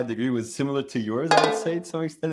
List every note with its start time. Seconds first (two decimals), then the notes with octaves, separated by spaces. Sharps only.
1.31 G#4
1.37 F4
1.44 A3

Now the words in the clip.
degree was similar to yours i would say to some extent